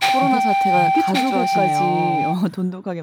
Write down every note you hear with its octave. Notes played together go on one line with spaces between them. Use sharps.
G5
G5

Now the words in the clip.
코로나 되게, 사태가 되게 가족을까지 어, 돈독하게